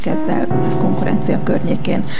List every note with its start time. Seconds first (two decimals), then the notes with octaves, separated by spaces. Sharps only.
0.10 D#4
0.24 E4
0.36 F4
0.50 D2 C3 E3 F#4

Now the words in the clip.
kezd el konkurencia környékén